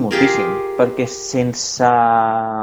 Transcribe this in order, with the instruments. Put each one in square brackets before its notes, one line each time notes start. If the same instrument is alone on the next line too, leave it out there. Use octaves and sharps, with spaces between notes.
[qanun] F4 G4 G#4 A#4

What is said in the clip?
moltíssim, perquè sense,